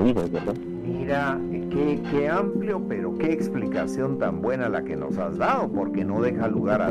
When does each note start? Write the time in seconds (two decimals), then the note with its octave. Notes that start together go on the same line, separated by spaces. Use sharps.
0.23 C4
0.44 F4
0.66 F3
0.86 F3
1.08 C4
1.28 F4
1.50 F3
1.71 F3
1.92 A#3
2.14 F4
2.35 A#4
2.55 G3
2.77 A#3
2.98 F4
3.19 A#4
3.40 G3
3.62 C4
3.83 G4
4.04 A#4
4.26 G3
4.46 C4
4.68 G4
4.89 A#4
5.10 G3
5.31 F3
5.52 A3
5.74 D4
5.94 G2
6.15 F3
6.37 A3
6.59 D4